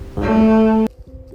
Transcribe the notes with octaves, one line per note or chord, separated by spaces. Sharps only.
A3